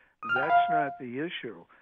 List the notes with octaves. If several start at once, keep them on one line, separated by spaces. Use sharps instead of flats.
D#6
F6
G5
B5
F5